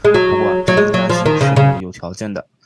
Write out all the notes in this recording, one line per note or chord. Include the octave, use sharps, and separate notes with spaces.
G#3
F#3
F#3
G#3
F#3
F3
D#3
C#3
C#3